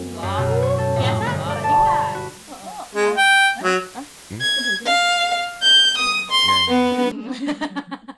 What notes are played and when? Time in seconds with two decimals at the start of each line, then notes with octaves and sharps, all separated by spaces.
0.23 F#2
0.38 B2
0.62 C#5
0.78 A4
0.96 A2
1.08 G#3
1.26 G1
1.50 D5
1.64 A5
1.90 B5
2.15 F#4
2.95 G#3
3.17 G5
3.64 F#3
4.41 G#6
4.86 F5
5.63 G6
5.98 D#6
6.31 C6
6.69 B3